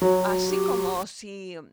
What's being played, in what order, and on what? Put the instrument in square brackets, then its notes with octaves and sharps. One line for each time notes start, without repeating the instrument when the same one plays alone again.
[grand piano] F#3 [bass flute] F#4
[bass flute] G4